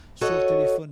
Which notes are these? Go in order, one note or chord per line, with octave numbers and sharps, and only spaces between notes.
F#4 A4 C#5 D#5